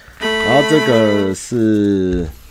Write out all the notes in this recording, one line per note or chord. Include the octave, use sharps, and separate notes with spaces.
A3 B5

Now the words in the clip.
然后这个是。